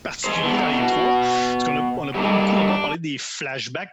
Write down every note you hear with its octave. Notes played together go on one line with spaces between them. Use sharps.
E2 G#3 G#4 C5
A3 B3 D4 E4 B4
B2 F#4
F#3 G3 A3 A#3 D4 D#4
D4